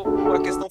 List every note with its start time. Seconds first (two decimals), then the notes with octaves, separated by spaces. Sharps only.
0.05 D2 D3 A4
0.15 G4
0.25 F#4 A4